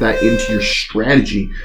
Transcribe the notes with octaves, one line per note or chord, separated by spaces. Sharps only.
C5